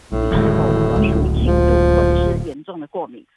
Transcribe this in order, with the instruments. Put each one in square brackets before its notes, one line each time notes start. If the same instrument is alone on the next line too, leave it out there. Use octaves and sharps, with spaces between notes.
[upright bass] A#1 F2 [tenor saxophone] A2
[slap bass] D1 F2 [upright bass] D#3 G#3
[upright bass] C#2 G#3
[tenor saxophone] F3